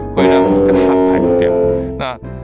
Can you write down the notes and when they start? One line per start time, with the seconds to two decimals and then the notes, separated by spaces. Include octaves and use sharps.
0.18 F#2
0.44 G2
0.70 F#2
1.17 E2
1.22 F2